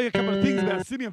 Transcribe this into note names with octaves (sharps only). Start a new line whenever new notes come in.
G3
F#3